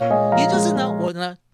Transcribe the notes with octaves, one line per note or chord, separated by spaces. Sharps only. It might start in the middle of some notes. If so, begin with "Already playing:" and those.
Already playing: A#2 C#5 F5
G#3 D#5 G#5
F3 F5 A#5
G#3
G#3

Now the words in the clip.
嗯也就是呢，我呢